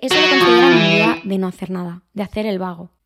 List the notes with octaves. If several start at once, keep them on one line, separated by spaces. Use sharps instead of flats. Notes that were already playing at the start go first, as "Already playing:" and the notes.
F#3
F3
E3